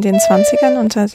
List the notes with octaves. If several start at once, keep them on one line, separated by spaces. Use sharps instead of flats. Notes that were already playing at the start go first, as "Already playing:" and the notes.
E5
D5
D5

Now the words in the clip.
den 20ern unter